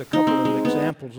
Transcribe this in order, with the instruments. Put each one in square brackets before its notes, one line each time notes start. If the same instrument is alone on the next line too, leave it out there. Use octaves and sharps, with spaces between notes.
[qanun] D#4
C4
G#3
B3